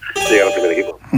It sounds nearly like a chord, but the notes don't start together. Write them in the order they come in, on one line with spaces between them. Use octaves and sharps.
G4 G#5 D5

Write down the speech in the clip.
llegar al primer equipo.